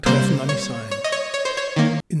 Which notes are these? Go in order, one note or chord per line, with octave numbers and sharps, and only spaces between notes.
C3 G3 A#3 C5
C#5
C#5
D#5
C#5
C#5
C5
C#5
D#3 A#3